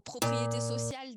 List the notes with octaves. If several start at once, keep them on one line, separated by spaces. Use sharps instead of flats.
A#2